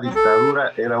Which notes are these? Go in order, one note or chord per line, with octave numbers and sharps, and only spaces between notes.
C4
F#3
A4